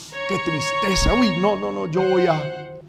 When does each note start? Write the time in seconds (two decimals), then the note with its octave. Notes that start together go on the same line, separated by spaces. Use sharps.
0.12 C#5 A#5 C#6
1.95 C5 F#5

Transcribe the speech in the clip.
qué tristeza. Uy, no, no, no, yo voy a,